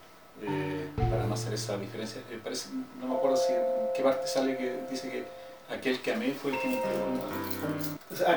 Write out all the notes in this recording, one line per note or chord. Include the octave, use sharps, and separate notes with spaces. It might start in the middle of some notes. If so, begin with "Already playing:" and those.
D3 D4
A#2 F4 A4 F#5
C5 E5 F5 A5
C5 A#5 C7 E7
C#2 G3 D#5
G2 C4 E4
D#3 D4